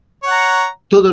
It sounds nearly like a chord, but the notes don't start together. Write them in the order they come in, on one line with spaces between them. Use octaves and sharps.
C#5 F#5 A#5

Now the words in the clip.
Todo